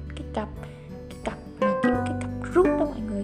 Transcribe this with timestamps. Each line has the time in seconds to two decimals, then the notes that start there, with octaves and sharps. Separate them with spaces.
1.62 C5
1.84 B3
2.65 D4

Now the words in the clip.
cái cặp cái cặp mà kiểu cái cặp rút đó mọi người.